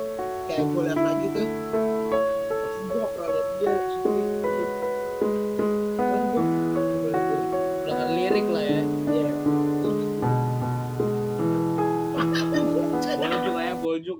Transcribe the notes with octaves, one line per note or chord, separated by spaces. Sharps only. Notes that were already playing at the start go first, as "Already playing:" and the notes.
Already playing: A3 C#5
F#4
D3
E4
A3
A3
C#5
A4
C#5
C#5
F#4
G#3
B4
B4
G#3
G#3
B3
E3
C#5
F#4
C#5
B3
G#3
D3
D4
D3
G#3
B2
B2
G#3
E3
G#4
E3
D4
B3
B3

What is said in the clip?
kayak gue lihat lagi tuh Maksudnya gue gak pernah lihat dia sumpah gitu jujur Soalnya gue gak pernah lihat dia lah Dengan lirik lah ya. Iya Terus pas gue liat Kayak dia Boljuk lah ya, boljuk.